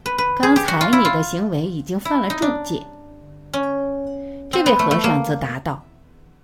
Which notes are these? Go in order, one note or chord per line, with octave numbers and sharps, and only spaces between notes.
B4
B4
G#4
G4
F#4
F4
E4
F4
E4
D#4
D4
C#4
C4
B3
A3
A3
A#3